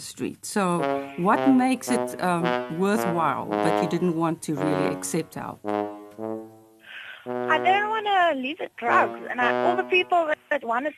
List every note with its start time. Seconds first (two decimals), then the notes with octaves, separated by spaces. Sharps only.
0.79 C#3
1.33 C3
1.87 B2
2.41 B2
2.95 A#2
3.49 G#2
4.57 F#2
5.65 G#2
6.18 A2
7.26 B2
8.88 A#2
9.41 B2